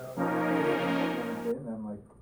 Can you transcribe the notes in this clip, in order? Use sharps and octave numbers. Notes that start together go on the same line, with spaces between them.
F3 A#3 C#4 D#4 A#4